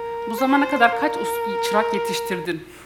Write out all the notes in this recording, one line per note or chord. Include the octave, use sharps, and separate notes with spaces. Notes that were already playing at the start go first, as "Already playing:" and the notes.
Already playing: A#4
C5
A#4